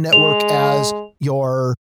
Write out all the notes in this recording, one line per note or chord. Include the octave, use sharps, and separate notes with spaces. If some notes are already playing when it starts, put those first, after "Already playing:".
G#3 F7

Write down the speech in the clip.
network as your